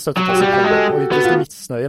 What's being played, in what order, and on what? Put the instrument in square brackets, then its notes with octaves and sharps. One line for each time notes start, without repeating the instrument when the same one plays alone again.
[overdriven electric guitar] F#3 [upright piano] F#4
[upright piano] G4
F#4
[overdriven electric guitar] G3
[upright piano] F#4
G4
[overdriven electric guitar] G#3
[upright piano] A4
F#4
[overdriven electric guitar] B3 [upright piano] F#4
[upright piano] F4